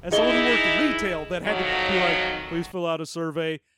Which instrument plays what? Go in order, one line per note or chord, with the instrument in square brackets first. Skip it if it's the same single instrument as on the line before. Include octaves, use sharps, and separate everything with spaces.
[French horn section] E3 D#4 E4 [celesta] G#4 D#5 G7
[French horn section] F2 D#3 F#3